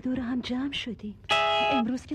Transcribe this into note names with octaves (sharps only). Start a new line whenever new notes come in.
G#4 E5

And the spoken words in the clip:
دور هم جمع شدیم. امروز که